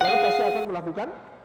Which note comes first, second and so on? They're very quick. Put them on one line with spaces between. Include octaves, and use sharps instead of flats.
F#5 F5 G#4